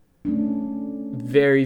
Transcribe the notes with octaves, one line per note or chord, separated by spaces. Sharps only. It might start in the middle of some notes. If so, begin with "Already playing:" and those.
A3 C#4 D4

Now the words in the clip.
very